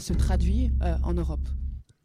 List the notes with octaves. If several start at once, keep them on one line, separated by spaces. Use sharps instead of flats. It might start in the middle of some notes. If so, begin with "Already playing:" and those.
D1 C2